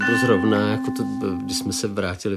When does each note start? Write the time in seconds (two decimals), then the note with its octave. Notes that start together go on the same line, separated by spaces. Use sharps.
0.01 C4 G5 F#6 A6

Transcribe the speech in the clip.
bylo zrovna, jako to, když jsme se vrátili